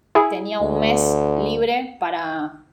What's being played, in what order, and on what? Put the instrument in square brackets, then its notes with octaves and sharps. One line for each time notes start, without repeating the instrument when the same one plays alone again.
[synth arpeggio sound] E4 G#4
[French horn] D2